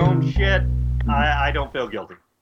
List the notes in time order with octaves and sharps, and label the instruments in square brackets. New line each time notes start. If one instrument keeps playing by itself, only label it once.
[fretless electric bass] C3 D#3
B1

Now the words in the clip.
own shit, Mhm. I, I don't feel guilty.